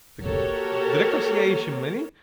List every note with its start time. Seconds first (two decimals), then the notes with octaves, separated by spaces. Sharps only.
0.23 A#3 F#4 G4 A4 A#4 C#5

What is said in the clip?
Tak, Dyrektor CIA się myli?